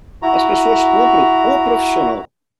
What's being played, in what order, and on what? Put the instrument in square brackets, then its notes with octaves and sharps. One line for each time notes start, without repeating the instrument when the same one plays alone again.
[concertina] E4 F#4 A#5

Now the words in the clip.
As pessoas compram o profissional